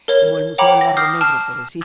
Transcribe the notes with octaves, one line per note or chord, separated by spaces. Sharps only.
A#4 C#5
C#5 F#5 G5 A#5 B5 D6
A#6
D6 D#6 F6 G6 C7
A5 F6